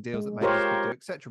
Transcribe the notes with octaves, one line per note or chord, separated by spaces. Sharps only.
G#3
F4 G4 A#4 C5 C#5